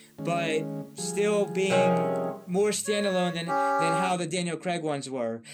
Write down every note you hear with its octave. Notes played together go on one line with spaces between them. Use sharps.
D#3 G#3 C#4
F3 G3 G#4
C3 D#3 C#4
C#5
C#4 G4